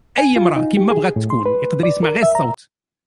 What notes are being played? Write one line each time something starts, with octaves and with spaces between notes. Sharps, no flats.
G#5
F4
D#4
G4
G#4
A2
C6
B4
D5
A#4
E5
A#5